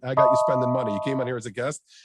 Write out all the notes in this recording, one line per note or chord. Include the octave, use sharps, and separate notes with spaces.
D#5 E5 A5 B5 C#6 D#6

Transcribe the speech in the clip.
I got you spending money. You came on here as a guest,